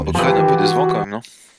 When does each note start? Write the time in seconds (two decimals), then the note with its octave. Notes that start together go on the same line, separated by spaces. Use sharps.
0.15 F3
0.19 E3 G4
0.57 F#4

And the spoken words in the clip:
Ocon, un peu décevant quand même, non?